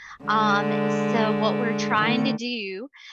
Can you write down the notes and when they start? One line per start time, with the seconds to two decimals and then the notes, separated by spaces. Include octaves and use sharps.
0.24 D3 G#3
1.98 D3 D#3 A3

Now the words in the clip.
Um, so, what we're trying to do